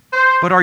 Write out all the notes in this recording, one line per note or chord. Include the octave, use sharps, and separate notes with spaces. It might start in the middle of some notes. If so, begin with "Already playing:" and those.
C5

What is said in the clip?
But are